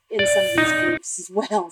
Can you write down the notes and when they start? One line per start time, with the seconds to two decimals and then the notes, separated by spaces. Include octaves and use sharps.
0.19 D5
0.58 D#4